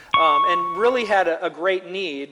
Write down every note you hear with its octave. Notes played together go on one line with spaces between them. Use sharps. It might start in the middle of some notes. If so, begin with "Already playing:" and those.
C#6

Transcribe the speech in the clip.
um, and really had a, a great need.